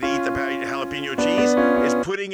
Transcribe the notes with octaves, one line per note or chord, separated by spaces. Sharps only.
C#4 F4
B3 D4
B3 D4
C#4 F4
C#4 F4